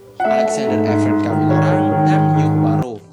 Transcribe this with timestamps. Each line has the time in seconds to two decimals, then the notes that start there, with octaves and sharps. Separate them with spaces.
0.20 F#5
0.24 A3 E5
0.46 A3
0.67 G#2
0.87 G#2
1.09 G#2
1.30 D#3
1.50 G#2 C#5
1.71 D#3
1.91 D#3
2.13 G#2
2.34 G#2
2.55 D#3